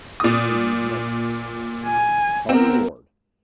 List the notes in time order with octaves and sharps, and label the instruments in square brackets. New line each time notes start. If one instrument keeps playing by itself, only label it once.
[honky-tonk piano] A#2 D#6
[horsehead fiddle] G#5
[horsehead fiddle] B3 A#4 [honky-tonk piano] C4